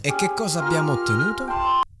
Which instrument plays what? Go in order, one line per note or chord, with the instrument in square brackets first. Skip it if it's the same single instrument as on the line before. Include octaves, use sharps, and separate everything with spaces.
[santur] C#4 G4 G#4
[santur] F4 A#4 [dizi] F6
[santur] G5 C6 [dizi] A5